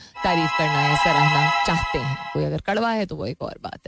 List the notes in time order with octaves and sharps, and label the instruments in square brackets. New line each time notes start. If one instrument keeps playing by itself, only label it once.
[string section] F5 G#5 B5 C6 E6 B6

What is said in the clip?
तारीफ़ करना या सराहना चाहते हैं, कोई अगर कड़वा है तो वो एक और बात